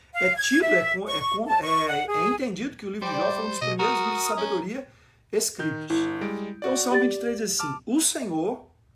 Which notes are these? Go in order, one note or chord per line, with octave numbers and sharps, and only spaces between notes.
F5
G#6
E5
C#6
A5
C#6
F#5
G#4
G3 C5 D5 G5 D6
B2 D#5
F#4 A#4 D#6 F6
C#4
D#3 G6
G1 E4
G3 G#3 D7
F#4 D5
G4 D5 A6
A5 D6 F6